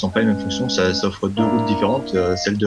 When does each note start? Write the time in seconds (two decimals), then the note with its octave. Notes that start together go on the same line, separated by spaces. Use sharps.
0.14 G#3 C#4 B4
1.37 A#3 D4 E4 A#5
2.16 D#5 F5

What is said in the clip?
n'ont pas les mêmes fonctions, ça, ça offre deux routes différentes. Euh, celle de